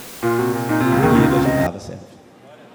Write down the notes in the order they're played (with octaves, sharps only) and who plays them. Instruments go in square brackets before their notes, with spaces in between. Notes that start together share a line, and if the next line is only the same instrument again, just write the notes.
[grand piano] A#2 [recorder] F4
[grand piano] C3 [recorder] F#4
[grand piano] A#2
[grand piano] A#2 [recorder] D#4
[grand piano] C3
[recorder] F4
[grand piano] C#2 C#3
[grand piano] D#2 D#3 [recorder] G#4
[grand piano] C#2 C#3 [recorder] D#4
[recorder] F4
[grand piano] C3
[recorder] D#5